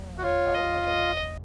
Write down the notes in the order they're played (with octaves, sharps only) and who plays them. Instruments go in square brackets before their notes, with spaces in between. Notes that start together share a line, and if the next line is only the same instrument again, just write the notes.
[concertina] F#4
[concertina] F4 [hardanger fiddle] C#5
[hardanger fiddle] D#5
D#5